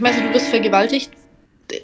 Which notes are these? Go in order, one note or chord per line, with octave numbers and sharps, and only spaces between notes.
C#4 D4 E4 A#4